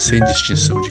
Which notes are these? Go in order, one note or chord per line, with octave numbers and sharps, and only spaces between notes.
C#2 A#2 G#6
D2 C#5 F#5 G6
F6
G2 D3 D#3
F#4 C6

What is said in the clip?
sem distinção de